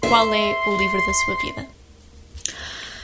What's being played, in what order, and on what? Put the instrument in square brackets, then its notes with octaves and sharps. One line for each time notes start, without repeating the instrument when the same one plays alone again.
[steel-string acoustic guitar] E5 [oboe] C6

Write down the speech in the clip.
qual é o livro da sua vida?